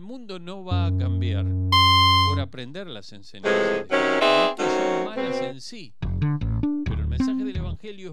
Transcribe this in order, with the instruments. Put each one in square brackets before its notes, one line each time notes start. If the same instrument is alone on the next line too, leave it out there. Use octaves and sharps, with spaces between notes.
[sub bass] F#2
[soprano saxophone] C6
[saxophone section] A2 C3 E3 F3 G#3 G#4
C3 D#3 F#3 C#4
B3 C4 D#4 G#4 D5 E5
D#3 F#3 A3 C4 C#4 F#4
B2 C4
[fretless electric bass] F1
D3
A1
D4
D1
C4
D#1